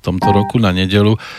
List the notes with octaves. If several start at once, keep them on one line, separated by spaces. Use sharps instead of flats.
G3 G5 A#5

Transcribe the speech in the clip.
tomto roku na nedelu